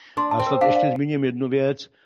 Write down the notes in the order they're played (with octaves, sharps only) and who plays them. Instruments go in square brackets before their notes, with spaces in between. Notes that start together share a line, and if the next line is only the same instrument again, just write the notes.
[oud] D4 [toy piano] C6
[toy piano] A5
[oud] C4
[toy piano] A#4
[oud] D4 [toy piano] F5
[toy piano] F5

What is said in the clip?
A snad ještě zmíním jednu věc.